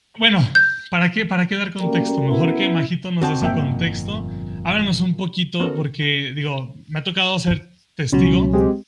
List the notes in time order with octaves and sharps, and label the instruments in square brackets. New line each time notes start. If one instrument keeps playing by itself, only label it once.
[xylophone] G6
[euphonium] G3 [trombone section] A3 F#4 A#4 [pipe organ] A#3 [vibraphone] C#4 A#5
[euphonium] B3 [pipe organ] E4
[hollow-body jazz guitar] F2 C4 A5 [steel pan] F#4
[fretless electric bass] G1 G2 [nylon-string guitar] A#2 F#5 [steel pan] A#3 E5 G5
[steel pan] B3 C#4 [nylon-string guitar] F#4 A4 A#4
[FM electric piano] C#2 B2 F#3 [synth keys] C#4
[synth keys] G#3 C4 G4